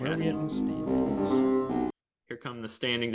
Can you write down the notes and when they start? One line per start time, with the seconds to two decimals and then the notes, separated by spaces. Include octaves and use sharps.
0.02 A1
0.19 G#2
0.32 D#3
0.51 G#1
0.68 D#3
0.85 C2
1.05 C#2
1.16 G2
1.30 C3
1.69 B1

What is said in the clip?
Where are we at in the standings? Here come the standings.